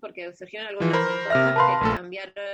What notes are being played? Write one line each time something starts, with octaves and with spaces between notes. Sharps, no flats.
E3 F3
A#4 C5 B5
C3 E5 F6 A#6
A#4 B4 F5 A5 B5 C6
A#1 A3 A4